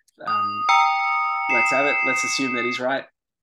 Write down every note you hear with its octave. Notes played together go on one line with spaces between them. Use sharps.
D#6
G5 A#5 E6 C#7
C7 E7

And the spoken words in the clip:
Um, let's have it. Let's assume that he's right,